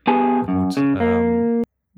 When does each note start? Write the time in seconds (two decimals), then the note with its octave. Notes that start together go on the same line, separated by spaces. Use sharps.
0.07 B3 G4 G#4 B4 G#5 A5
0.48 F#2
0.77 C#3
1.00 A#3